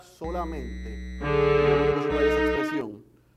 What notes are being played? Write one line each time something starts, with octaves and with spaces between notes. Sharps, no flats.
B1
D3 G#4
B1 D#4 A4